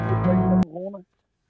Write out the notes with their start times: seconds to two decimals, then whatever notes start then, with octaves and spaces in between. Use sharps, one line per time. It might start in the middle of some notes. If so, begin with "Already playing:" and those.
Already playing: A1
0.09 A2
0.24 F#3